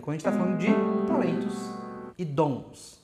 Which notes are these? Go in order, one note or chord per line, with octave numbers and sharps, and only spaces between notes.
B2 G#3
G3 A3
B2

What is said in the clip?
Quando a gente está falando de talentos e dons.